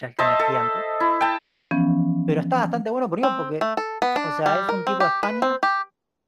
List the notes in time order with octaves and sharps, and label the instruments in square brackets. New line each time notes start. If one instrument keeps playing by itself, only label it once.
[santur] C5 D#5 E5 A5
A4
E4
G5 A5
[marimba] E3 F3 B3 C#4
[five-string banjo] C4
A3
A4
B3
D4
G3
A#4
C4
G4
B4
C4
G4